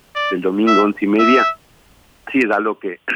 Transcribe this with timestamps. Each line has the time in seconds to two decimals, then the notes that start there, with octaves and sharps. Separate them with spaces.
0.15 D5
0.67 E5
1.19 E5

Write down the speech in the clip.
del domingo once y media, sí es algo que